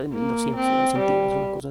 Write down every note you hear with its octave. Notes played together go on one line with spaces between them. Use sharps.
A#3
C4
G3